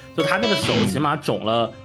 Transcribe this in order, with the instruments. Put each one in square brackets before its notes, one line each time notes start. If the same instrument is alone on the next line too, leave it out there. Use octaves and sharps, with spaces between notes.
[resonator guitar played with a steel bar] C#5
[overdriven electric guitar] E4
B2 E3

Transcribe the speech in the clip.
就他那个手起码肿了。